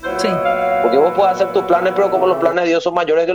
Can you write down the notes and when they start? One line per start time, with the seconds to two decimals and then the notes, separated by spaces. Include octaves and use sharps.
0.03 A#2 F#3 B3 E4 C5
0.16 C#5
0.29 D#5
0.42 F5
0.56 F5
2.11 C#3 E3 A3 C4 E5
2.29 E5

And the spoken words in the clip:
Sí. Porque vos puedes hacer tus planes, pero como los planes de Dios son mayores que